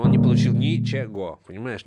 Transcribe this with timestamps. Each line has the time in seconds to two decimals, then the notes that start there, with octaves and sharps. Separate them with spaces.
0.04 A#2 D3 G3 A#3